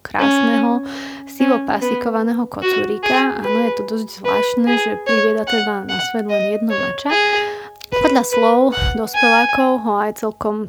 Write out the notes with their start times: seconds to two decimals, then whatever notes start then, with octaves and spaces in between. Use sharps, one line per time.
0.19 C#4
1.40 C#4
1.82 B3
2.62 F#4
3.03 G#4
3.44 B4
4.25 B4
4.67 G#4
5.07 C#5
5.47 F#5
5.89 F#5
6.30 D#5
6.70 C#5
7.10 G#4
7.92 B4
8.32 B4
8.72 F#5
9.14 G#5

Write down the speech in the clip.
krásneho sivopasikovaného kocúrika. Áno, je to dosť zvláštne, že privieda teda na svet len jedno mača. Podľa slov dospelákov ho aj celkom,